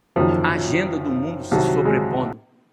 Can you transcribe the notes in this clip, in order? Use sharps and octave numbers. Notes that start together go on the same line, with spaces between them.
F#1 F#2 D#3 F3
C2 C3 D#3 F#3
G#3